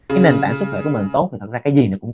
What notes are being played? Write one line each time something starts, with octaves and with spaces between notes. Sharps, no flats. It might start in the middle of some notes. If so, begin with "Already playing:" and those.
C#3